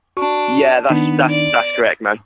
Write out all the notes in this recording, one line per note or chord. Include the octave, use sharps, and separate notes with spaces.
D4 F#4 C#6
D#3 B3 D4 D#4
D5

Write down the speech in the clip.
Yeah, that's that's that's correct, man.